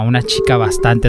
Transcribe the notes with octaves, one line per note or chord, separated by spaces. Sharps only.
G#4
A4
G4
G4
F#4
G4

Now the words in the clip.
una chica bastante